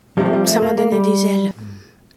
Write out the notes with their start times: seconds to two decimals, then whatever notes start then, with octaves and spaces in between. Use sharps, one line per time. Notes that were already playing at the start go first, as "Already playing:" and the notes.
0.17 F2 C3 F3 G3
0.26 A3
0.33 G3
0.47 A3
0.62 A#3
0.78 A#3
0.92 G3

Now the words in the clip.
ça m'a donné des ailes.